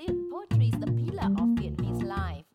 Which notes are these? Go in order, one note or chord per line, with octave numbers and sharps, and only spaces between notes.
F4
A2
D4
A#2
F#2
G3
A#3
D2
A#1
F4
E2